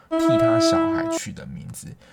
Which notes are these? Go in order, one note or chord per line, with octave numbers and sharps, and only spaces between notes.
E4